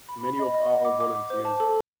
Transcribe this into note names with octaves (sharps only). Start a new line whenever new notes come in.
B5
B5
D#5
D#5
F#5
D6
D6
D6
C5
A5
A4